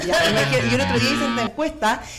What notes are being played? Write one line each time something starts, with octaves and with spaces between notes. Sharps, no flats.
E3
D3
C#3
A#2
F#2
B2
A#2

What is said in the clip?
ya. Yo el otro día hice esta encuesta